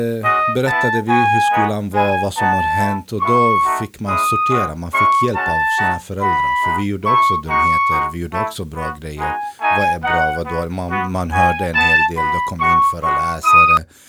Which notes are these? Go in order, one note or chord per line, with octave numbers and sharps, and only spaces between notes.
G#3 C#4 F#4 D#5
B3 E4 A5
B3 F#4 G#5
G#3 B3 D#4 F#4
G#3 B3 E4 G#5
B3 D#4 F#4 A5
A3 E4
G#3 B3 E4 C#6
A3 D#4 F#4
G#3 C#4 E4 D#6
G#3 C#4 F#4
G#3 C#4 E4 C#6
G#3 C#4 F#4 A5
A3 D#4 F#4
B3 F#4 B5
G#3 D#4 F#4
A3 E4 C#6
G#3 D#4 F#4 C#6
G#3 D#4 F#4
A3 E4
B3 F#4
G#3 B3 D#4 F#4 G#5
A3 D#4 F#4 G#5
B3 D#4 F#4 F#5
B3 F#4
B3 F#4
B3 F#4 G#5
B3 E4 A5
B3 F#4 B5
G#3 B3 F#4 C#6
G#3 B3 F#4 C#6
A3 E4 D#6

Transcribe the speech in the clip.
eh, berättade vi hur skolan var, vad som har hänt och då fick man sortera, man fick hjälp av sina föräldrar. För vi gjorde också dumheter, vi gjorde också bra grejer. Vad är bra, vad då? Man, man hörde en hel del, det kom in föreläsare,